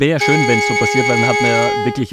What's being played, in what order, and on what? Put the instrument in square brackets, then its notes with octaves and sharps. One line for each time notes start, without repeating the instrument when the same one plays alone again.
[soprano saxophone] G#4 [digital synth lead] C#7